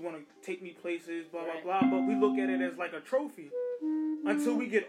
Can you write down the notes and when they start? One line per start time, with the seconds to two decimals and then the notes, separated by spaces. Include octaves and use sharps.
1.81 C4 F5
3.52 B4
3.81 D#4
4.22 D4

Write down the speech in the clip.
wanna take me places, blah Right. blah blah. But we look at it as like a trophy. Until we get